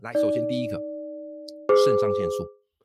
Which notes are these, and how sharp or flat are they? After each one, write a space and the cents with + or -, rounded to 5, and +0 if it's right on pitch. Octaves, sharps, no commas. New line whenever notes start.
D#4 +0 D5 -5
G#4 -5 C5 -35 D6 +0